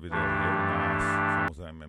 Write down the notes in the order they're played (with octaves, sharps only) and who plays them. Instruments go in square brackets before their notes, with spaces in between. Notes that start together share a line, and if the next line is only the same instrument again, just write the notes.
[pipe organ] G2 E3 A3 D4 G4